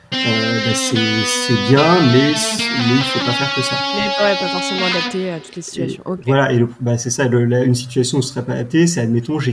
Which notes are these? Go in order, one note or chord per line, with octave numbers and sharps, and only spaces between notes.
C4
B3
A3
A#3
B3
C4
C#4
A#3
B3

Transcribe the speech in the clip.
euh, bah c'est bien, mais, mais il faut pas faire que ça. Mais pas forcément adapté à toutes les situations. Voilà, et bah, c'est ça, une situation où ce serait pas adapté, c'est admettons, j'ai